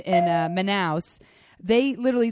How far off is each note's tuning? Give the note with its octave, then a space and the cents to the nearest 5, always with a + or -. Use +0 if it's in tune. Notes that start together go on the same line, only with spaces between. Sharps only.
F5 -25